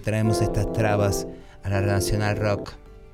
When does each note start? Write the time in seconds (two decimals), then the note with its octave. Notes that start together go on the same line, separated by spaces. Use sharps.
0.24 F2 C3 E3 F4
0.98 G4
1.72 D2 C3 E3 F4